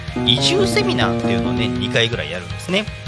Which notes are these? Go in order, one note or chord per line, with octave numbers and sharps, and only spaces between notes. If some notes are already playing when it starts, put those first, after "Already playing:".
B2
C#3
A#2
A#2
B2
A#2
A#2
B2